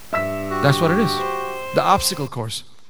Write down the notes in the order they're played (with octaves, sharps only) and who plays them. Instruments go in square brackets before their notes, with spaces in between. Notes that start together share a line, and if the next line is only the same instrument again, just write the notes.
[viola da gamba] G2 [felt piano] E5 E6 B6
[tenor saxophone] F#4 [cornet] G4
[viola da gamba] C5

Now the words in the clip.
that's what it is the obstacle course